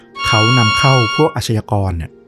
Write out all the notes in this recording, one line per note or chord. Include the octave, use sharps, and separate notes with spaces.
C#6 F6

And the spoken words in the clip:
เขานำเข้าพวกอาชญากรเนี่ย